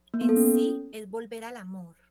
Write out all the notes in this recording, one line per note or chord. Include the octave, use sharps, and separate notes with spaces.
A#3
B3
A4
C#4